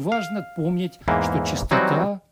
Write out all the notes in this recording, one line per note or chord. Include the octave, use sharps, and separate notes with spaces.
F5
E2 G#2 E3 A#3
E3 F#3 G3 C4 D#4 F#4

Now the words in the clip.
важно помнить, что чистота–